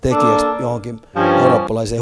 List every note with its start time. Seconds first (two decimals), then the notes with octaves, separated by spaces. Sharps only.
0.10 A#3 D4 A4
1.15 G2 F3 C#4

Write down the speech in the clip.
tekijäksi johonkin eurooppalaiseen